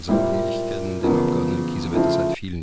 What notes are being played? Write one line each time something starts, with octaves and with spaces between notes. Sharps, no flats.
A#2 G3 C4 E4
E2 C#3 F3 A#3
C#3 F3 A3 C4 E4